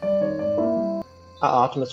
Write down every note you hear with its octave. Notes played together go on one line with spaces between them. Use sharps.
G3 D5
D#3 C#5
G#2 D5
A#3 E4 E5
G3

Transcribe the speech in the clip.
Artemis